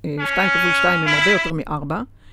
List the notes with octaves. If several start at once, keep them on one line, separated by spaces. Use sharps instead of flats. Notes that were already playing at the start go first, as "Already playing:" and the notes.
C#4
E4